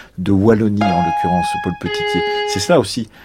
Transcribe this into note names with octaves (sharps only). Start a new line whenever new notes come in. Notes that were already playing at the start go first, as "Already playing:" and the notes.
F5 G#5
G#4